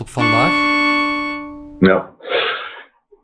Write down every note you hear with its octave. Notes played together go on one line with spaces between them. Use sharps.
D4 C#6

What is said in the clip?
op vandaag? Ja.